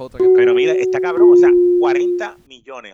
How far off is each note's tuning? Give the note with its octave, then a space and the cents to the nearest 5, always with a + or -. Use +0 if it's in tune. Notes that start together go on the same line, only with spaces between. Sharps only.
F#4 +5
F4 +25